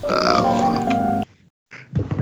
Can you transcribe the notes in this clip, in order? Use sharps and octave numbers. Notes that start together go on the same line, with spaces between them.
D5
F#3 D#5
F5
A#1
G5
D#3 G5
F#5
G#1 F5
F#5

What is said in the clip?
Ja.